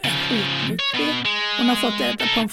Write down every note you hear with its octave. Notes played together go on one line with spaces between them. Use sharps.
C#3 F3
C#5
B2 B3
G#3
D#4 A4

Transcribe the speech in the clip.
är skitlycklig. Hon har fått äta pommes